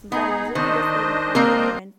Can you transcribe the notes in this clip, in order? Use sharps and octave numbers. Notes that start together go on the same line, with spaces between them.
B3 D#4 G#4
D#3 D4 C5 D#5
A#3 C4 A#4